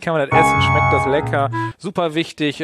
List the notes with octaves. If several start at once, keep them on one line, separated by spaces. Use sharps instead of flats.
C#2 A#4 G#5 C#6
F#2 C3
A#2
E4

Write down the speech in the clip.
Kann man das essen? Schmeckt das lecker? Super wichtig.